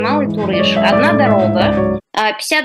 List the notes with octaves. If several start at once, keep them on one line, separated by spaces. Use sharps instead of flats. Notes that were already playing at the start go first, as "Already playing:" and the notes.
Already playing: G#2 B4
G#3
E3
F#2
D5
G#3 C#5
G#3 E5
A2 D5
A2
G#2 E5
G#2
C#2 D5
F#3 C#5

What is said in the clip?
Малый Турыш, одна дорога, 50